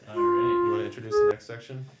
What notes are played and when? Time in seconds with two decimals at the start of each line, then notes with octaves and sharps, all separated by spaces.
0.16 F4
1.11 G#4